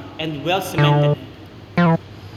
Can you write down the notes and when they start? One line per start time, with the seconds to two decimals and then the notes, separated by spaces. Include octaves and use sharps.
0.78 D3
1.78 F3
1.86 E3